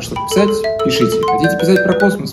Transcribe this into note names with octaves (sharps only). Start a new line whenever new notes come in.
G5 B5
A4
C6
A4
E5
A4 E6
A4
E6
A4
C6
F#5
D5 G6
B4
D5 G6
B4
F#6